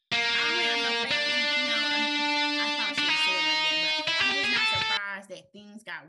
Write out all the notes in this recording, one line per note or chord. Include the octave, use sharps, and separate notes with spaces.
A#3
D4
D4
D#4
E4
G4
G4
G#4
A4
A4